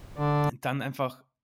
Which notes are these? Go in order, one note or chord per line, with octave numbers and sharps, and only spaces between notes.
D3 D4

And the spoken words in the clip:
dann einfach